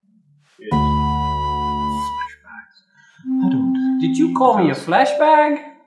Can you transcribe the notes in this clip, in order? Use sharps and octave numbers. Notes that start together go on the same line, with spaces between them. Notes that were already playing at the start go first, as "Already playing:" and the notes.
D2 B5
C4
D5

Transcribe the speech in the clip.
ears. Flashbacks. I don't. Did you call me a flesh bag?